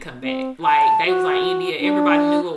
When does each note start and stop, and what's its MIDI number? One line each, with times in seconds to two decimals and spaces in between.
0.21 0.50 60
0.64 1.05 81
1.06 1.70 66
1.80 2.41 62